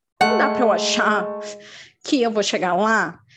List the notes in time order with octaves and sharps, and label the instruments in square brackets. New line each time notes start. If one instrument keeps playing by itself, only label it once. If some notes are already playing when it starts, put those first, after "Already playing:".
[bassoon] G#3 [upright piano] A3 [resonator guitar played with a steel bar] F#5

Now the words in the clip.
não dá para eu achar que eu vou chegar lá